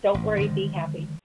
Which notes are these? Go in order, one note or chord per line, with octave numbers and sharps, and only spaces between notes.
A1
D3 D#3 F3 G#3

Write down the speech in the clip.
Don't worry, be happy.